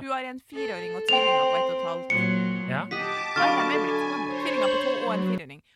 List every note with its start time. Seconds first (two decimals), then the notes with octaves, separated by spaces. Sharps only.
0.54 A4
1.09 C4 G5 F7
2.10 A#2 F#3 C#7
2.91 G4 D#5 F#5 A5 D6 B6
3.36 D3 F#3 D#5 F5 B5 C#6 F6 A6
3.73 A4 G#5
4.26 C5 C#5
4.63 F#7
5.04 F#3